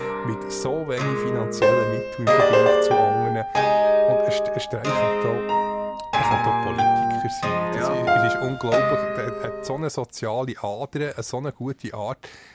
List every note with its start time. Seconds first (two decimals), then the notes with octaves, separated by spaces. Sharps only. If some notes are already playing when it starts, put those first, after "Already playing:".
Already playing: C3 G3 D4 A#4
0.97 A#2 F3 G#3
1.62 C5
2.27 G3 A#3 D4 G#4 D#5
2.40 D5
2.53 C5
2.66 D5
2.91 G5
3.55 G#3 D#4 G4 G#5
4.85 G#3 C4 D#4
5.49 A#5
6.13 A#2 G3 A#3 G#5
6.23 A#5
6.31 G#5
6.78 G5
7.42 F3 G#3 D#4
8.07 F5
8.72 C3 F3 G#3 D#5